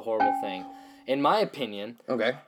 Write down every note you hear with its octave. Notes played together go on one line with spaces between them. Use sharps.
C#4 G5 G#5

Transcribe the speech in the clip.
horrible thing. In my opinion, Okay.